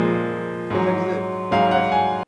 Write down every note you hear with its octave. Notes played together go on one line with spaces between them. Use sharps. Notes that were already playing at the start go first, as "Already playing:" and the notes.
Already playing: A#2 F3 G#3
G#2 F#3
G#2 F#3 F5
F#5
G#5